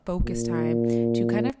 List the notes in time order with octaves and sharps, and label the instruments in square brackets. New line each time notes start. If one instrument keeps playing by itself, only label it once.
[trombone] A#2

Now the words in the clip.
focus time to kind of